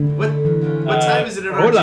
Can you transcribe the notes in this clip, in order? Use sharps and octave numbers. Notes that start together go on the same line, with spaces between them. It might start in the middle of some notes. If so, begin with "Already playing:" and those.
Already playing: D3 E4
A#2
A3 E4
F2 E3
D3 G3 C#4 F4
F2
D3 G3 C#4 F4